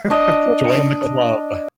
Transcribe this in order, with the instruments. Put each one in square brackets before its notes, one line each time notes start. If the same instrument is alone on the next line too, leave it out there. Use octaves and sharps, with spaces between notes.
[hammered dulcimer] D4 D#5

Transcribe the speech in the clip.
Join the club.